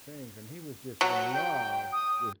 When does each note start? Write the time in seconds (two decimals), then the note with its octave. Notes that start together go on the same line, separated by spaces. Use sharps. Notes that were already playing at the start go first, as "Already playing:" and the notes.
1.01 F#3
1.33 G5
1.93 D#6